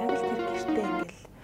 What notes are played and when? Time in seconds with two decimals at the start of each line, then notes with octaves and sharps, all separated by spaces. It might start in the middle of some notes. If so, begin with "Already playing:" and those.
Already playing: F#3 A#3
0.09 F#4
0.23 F#4
0.39 F4
0.54 F#4
0.68 D#4
0.84 F4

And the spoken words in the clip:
Яг л тэр гэртээ ингээл